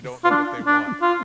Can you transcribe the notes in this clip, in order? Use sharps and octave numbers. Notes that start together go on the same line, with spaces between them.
F4
D4
D4
F4